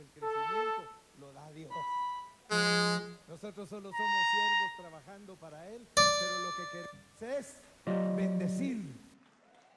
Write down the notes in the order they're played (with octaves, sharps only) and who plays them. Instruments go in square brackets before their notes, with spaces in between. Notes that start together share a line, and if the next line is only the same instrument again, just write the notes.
[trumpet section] A4
[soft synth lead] B5
[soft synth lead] F3 [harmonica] G#3
[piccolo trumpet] A#5
[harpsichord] D5
[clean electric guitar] F#3 F4 G4 D5 D#5